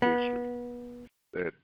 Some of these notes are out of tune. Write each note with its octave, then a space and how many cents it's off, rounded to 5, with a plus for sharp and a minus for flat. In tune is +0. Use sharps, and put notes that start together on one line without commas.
B3 -25